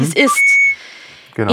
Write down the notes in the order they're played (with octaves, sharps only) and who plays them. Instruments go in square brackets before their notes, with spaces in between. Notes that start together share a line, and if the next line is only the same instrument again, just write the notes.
[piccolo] C7
D6
C#7